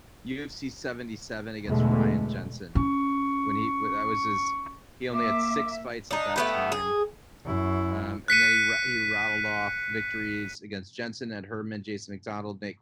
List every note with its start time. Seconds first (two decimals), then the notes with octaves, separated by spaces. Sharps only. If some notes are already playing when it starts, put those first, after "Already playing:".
1.65 E2 B2 D3 G#3 A3
2.75 C#4 C#6
5.13 A#3 E5 D6
6.11 D4 D#4
6.36 A3 B3 G4
6.72 G#4
7.45 F#2 E4
8.28 F#6 B6 C#7 D#7